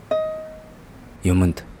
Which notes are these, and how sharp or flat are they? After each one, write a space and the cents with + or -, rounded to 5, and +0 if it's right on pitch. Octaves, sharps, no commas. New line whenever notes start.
D#5 +15